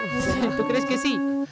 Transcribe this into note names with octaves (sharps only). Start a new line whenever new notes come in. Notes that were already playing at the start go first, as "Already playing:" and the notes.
Already playing: C#5
B3
C4
C4 C#5
D4
C#4
C4
C#4